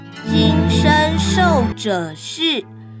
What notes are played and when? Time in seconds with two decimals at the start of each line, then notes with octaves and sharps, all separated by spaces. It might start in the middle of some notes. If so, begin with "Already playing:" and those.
0.22 F2 E3 A3 A5
0.63 A5
1.03 F2 E3 G3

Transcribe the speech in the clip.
今生受者是。